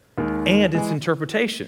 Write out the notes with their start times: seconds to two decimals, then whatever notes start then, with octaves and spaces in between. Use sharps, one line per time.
0.18 D#2 D#3 G#3
0.75 E3 G#3